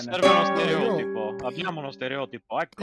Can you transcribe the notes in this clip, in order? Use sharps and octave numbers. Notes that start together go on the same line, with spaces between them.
G3 C#4 G4 C#5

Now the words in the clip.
serve uno stereotipo. Abbiamo uno stereotipo. Ecco.